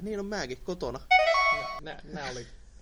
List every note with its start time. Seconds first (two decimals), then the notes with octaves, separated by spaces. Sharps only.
1.11 F#5
1.19 D#5
1.26 E5
1.34 C#6